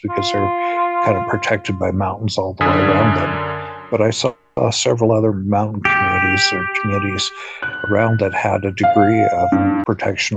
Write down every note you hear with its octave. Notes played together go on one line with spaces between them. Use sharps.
F4
F#2 D3 D4 G#5 D#6 B6
G4
F#6
F5
G2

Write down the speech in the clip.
because they're kind of protected by mountains all the way around them. But I saw several other mountain communities or communities around that had a degree of protection